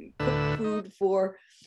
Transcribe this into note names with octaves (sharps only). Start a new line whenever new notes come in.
D2 A2 D3 B4 E6
D#4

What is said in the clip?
cook food for